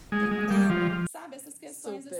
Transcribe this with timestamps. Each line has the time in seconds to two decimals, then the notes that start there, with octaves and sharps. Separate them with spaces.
0.12 G#3
0.31 G#3
0.50 G3
0.70 F3